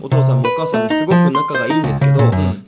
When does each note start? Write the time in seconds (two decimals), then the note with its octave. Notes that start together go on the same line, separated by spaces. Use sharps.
0.12 C3
0.45 B4
0.74 A3
0.90 D#4
1.11 F3
1.35 C6
1.55 C5
1.70 D#4
1.84 C#2
2.01 C#3
2.19 A#2
2.32 F#2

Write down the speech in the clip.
お父さんもお母さんもすごく仲がいいんですけど、うん。